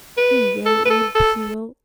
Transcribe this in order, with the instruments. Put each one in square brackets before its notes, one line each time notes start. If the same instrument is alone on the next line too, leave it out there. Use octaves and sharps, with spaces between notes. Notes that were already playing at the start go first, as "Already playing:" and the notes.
[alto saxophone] B4
A4
B4
A4
A4